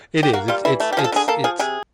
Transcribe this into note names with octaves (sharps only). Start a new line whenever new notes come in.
G4
A#3 F#4
G3 F4
E3 E4
A3
G4
F3 G#4
A4
D3 G#4
A#3 A4
F3 G#4
C3 G#4